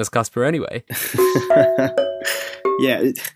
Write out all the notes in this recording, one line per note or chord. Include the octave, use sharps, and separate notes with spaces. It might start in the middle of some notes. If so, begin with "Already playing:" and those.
F#4
E5
C#5
G4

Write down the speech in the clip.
as customer anyway yeah,